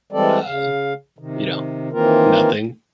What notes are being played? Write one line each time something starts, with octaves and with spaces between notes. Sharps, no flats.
E3 G3 G#3 C4 A4 D5
C#3 F5
C3 D#3
D#3 E3 A#3 C4 F4 A#4